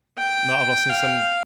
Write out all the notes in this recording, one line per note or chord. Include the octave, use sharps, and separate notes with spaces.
G5
F5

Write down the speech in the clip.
No a vlastně jsem,